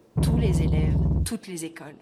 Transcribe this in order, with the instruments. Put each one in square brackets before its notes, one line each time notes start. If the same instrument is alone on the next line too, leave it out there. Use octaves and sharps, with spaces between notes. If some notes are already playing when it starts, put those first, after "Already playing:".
[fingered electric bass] F1 C2 D3 E3